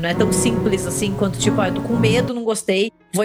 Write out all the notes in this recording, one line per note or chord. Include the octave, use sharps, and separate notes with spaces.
G1 C3 D#3 E3 F#3
A#2 C#3
A1 F2 B2 A3 A#3 C#4
F1 B1 A#2 C#3 A#3 C#4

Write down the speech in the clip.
Não é tão simples assim quanto tipo, ah, eu tô com medo, não gostei, vou